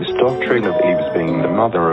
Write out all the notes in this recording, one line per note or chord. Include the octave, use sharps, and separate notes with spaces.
F#4
C4 F#4 G4 C5
A3 C#4 C5 G#5
D#4 A6
D#3 C4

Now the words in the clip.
this doctrine of Eve's being the mother